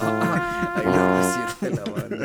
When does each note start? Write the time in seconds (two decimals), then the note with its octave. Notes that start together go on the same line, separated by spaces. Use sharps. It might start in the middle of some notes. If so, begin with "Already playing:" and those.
Already playing: A2 F4
0.83 F#2 F4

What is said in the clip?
ahí lo resiente la banda.